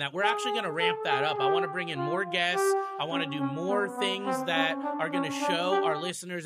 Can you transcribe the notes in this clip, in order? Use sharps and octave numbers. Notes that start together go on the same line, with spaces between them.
G#4
A4
G#4
G4
F4
G4
C#4
C#4
B3
B3
C4
C#4
D4
C#4
D4
G4